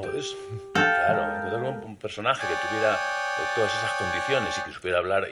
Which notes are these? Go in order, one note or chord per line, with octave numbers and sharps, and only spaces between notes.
G4
A4 F5 G5
G#3 A#4
C#5 D5 G5 G#5 D#6 F#6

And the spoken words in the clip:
Entonces, claro, encontrar un, un personaje que tuviera eh, todas esas condiciones y que supiera hablar,